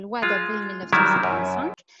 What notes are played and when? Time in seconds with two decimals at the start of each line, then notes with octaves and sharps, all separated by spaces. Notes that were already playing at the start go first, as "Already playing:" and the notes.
0.22 G#3 F4
0.93 D#3 F#3 G3 E4
1.23 F#2